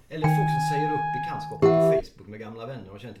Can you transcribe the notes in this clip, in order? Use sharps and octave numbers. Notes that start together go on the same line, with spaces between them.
D#3 G5 G#5
E3 G4 F#5